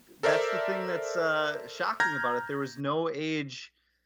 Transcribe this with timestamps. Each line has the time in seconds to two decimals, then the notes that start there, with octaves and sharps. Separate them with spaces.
0.23 A4 A#4 C5 D5 E5
2.00 A#5 F6 G6 G#6 A#6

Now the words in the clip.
That's the thing that's uh, shocking about it. There was no age